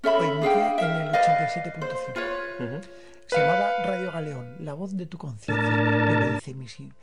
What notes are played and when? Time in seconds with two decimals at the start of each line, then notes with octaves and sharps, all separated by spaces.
0.04 C#4 A4 E5 B5
0.42 D4 G#4 F5 G5
0.78 A#4 E5
1.13 B4 D5 D#5 F5
1.82 C5
2.16 F4 B4 C#5
3.32 B4 F5 C#7
5.48 A2 D4 A#4 A5